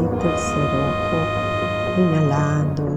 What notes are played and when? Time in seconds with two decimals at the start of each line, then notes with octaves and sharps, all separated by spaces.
0.17 F4 D#5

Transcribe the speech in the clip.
el tercer ojo, inhalando